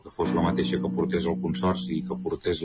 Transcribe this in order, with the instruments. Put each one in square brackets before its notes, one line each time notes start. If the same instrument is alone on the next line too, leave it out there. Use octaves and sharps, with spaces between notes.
[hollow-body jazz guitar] F#2 B2 D#3 D4